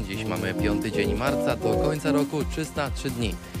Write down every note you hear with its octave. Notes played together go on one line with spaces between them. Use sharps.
A2
F3 C4 D#4
F#2 A#3 G#4 B4
B3 D4 D5
D#3 C4 F#4 B4 C#5
C#4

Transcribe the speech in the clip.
Dziś mamy piąty dzień marca, do końca roku 303 dni.